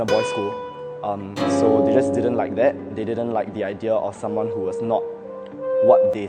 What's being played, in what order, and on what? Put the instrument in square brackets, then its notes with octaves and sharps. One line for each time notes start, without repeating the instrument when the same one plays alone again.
[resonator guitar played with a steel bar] B4
[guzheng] G2 F3 G#3 C#4 D4 E4
[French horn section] A#4
C5
C5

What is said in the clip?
a boys' school, um, so they just didn't like that. They didn't like the idea of someone who was not what they